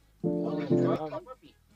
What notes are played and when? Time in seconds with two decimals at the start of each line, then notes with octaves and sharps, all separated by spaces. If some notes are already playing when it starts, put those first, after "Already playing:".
0.23 F3 A3 D4
0.70 C3 F3 A3 D4 F4